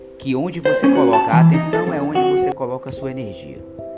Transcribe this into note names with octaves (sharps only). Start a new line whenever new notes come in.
C5
C#4
F#4
A5
E3
D#4
A4
F2
F#4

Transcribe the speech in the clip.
que onde você coloca a atenção é onde você coloca a sua energia.